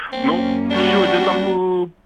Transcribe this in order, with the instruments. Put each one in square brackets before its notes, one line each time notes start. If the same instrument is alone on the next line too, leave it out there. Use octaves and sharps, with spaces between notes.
[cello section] F#2 A#3 C#4 [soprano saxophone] C4
[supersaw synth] G3 F#4 [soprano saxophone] D4